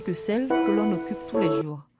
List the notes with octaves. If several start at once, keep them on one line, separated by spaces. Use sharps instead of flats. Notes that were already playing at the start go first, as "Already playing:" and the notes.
Already playing: A4
E4 B4 F#5
E4 A4 C#5